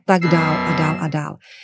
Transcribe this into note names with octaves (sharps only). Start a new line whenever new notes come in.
F#2 B2 E6 C7